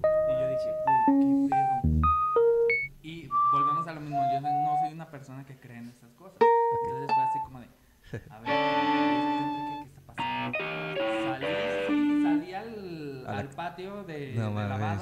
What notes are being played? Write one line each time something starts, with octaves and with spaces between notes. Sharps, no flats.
D#5
A5
C#4
G5
D#2
D#6
A#4
C#7
D6
F5
F#5
A#4
A5
D3 C#4 D4 A5
B2 A#5
G4 D#5
E4 C#5
B4 D5
D4